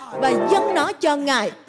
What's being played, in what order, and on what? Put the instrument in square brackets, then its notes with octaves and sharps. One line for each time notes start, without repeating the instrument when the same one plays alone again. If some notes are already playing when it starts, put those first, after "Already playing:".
[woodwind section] C3 D#3
[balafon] F4 D5
[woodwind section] C5 E5 A5
A2
[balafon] G#4 F5 G5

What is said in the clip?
và dâng nó cho ngài.